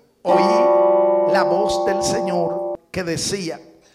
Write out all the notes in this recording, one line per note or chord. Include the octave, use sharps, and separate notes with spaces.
F3 G3 F#4 B4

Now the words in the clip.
oí la voz del Señor que decía,